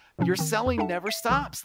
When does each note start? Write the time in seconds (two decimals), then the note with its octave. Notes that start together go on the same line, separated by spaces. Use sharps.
0.19 A2 C3 F3 C#4
0.39 D#3 C4
0.66 F2
0.78 D4 D#4 A4 E5 F#5 A5
1.07 E5 B6 C7
1.29 B1 C#3 E3 D6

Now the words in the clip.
your selling never stops.